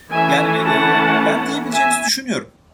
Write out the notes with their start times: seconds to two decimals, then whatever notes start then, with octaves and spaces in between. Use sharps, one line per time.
0.12 E3 A3 C#4 E5 G#5
0.65 F#5 A5
1.71 E5 G#5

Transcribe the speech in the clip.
yani ben diyebileceğimizi düşünüyorum.